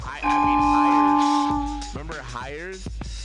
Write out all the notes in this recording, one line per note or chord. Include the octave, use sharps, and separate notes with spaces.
D4 G5 G#5 C6